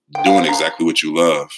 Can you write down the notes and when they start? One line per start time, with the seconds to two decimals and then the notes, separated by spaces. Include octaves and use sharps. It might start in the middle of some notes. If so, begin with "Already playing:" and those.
0.15 G5
0.26 F5
0.37 C5
0.49 A#5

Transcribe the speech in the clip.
doing exactly what you love.